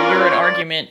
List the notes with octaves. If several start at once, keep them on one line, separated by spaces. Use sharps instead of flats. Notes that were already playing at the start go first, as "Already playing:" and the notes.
Already playing: C#4 F4 A#4 D5
B4
C5
C#5
D5